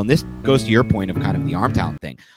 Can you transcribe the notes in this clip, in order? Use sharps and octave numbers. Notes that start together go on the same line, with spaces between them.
B1
A2
F2 A#2 D3 C#4
D2 A2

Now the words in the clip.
And this goes to your point of kind of the arm talent thing